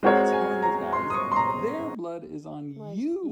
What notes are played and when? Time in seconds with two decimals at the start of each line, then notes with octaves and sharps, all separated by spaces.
0.03 G#3 C4 F#4 A#4 C#5 D#5
0.33 G#5
0.62 A#5
0.93 C6
1.10 D#6
1.14 C#6
1.32 C6
1.36 A#5